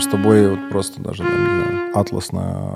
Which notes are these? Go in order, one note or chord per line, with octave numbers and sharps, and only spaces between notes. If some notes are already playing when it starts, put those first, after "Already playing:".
Already playing: C#4
F4